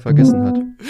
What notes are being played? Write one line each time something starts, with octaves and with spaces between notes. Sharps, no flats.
D3
C4
B3